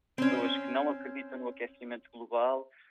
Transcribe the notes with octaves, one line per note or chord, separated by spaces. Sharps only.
C4 C#4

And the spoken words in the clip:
pessoas que não acreditam no aquecimento global,